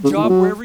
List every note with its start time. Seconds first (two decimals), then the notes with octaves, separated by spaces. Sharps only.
0.04 C#3
0.10 G2
0.17 D#3
0.23 A#2
0.29 F#3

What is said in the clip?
job, wherever